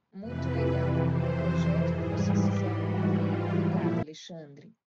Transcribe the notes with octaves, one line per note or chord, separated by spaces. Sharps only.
F2 C3 E3 B4
C5
G#2 E3 G3 G#4
G4
F#4
F4
A#2 F3 E4